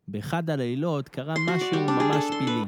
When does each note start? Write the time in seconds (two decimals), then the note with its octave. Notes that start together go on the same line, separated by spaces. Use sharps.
1.36 C6
1.48 F#4
1.61 D5
1.73 G3
1.88 D4
2.00 G#4
2.13 A4
2.32 C6
2.47 B4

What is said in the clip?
באחד הלילות קרה משהו ממש פילי.